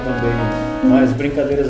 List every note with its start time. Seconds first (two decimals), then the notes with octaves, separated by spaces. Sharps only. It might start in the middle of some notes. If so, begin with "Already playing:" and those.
Already playing: B3
0.09 C#4
0.23 C#4
0.38 D#4
0.83 C4